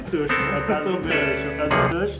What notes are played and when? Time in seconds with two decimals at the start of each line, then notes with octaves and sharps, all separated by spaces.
0.29 B3 C4 A4 A#4
1.11 C#4 G4 A4 B4 D5 E5
1.71 B1 C3 F3 A#3 G#4 F#5